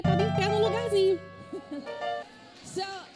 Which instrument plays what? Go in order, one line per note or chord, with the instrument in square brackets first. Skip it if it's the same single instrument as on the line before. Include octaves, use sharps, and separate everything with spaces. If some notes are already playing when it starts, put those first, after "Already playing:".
[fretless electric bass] G2 D3 F3 A#3 [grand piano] D5 F5
[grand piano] E5 G5
E5 G5
E5 G5
C#5 E5
A#4 D5
D5 F5